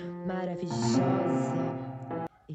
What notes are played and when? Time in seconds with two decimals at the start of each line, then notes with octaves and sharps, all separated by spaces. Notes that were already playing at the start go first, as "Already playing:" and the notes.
Already playing: F3
0.70 A#2
0.82 A#2
0.94 C3
1.05 E3
2.11 E3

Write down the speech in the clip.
maravilhosa. E